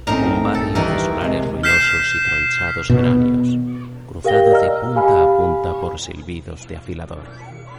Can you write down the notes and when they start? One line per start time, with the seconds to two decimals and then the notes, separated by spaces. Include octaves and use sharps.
0.07 A2 C4 C#4 D#4 A#4 A#5
0.55 A4
0.75 D#3 E3 G3 D#4 A#4
1.21 C3 G#3
1.63 F6 G6 B6 C7 E7
2.89 B2
4.24 G4 A#4 F5 G5 A#6 G7
4.52 D5 D#5 A#5 E6 F6
4.96 G4 F5 G#5 B5 F6